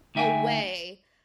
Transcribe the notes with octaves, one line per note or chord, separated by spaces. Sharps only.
D2 D#4 E5 G5 G#5